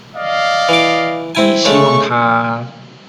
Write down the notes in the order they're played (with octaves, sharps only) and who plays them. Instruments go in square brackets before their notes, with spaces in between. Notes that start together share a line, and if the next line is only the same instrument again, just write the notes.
[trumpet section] D5 D#5 F5
[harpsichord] E3 D6
C4 E4 G#5
[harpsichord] C#3 G#3 A3 [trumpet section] C#6